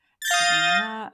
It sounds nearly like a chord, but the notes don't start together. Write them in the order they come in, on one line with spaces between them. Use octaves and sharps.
A6 G6 A#6 F5 D#6